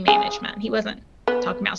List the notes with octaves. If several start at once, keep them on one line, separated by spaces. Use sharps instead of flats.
G#4
B3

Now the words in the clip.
management. He wasn't talking about